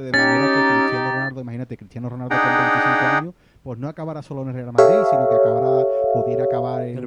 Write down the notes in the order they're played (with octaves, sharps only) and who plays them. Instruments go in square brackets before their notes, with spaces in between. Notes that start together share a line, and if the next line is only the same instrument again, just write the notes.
[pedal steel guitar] C#4 [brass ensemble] D#4 G4 [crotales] A6
[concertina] D4 D#4 G#4 F#5 G5 A#5
[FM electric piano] G4 A4 C#5 E5 F5